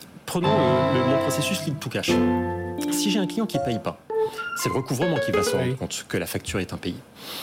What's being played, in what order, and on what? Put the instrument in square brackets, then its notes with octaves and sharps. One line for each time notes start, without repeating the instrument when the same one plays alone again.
[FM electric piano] G2 D3 D#3 [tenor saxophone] C4 [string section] E4 [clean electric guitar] A5
[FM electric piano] F#2 B3 A6 [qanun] F3 A4 C6
[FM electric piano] D4
C#5 F5
[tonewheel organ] A4
F6
C6
[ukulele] C#5
C#5
G#4
B4